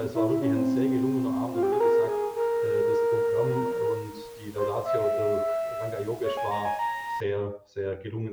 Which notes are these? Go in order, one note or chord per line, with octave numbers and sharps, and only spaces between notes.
E4
E4
C#4
C4
F4
G4
G#4
A#4
G#4
A#4
C5
E5
E5
C#5
G#5
A#5
G#5
A#5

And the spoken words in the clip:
Es war wirklich ein sehr gelungener Abend und wie gesagt, äh, das Programm und die Laudatio durch Ranga Yogesh war sehr, sehr gelungen.